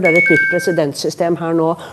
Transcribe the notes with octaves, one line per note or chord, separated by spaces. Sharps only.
C#7
C#7
G6
G6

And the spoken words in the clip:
Det er et nytt presidentsystem her nå.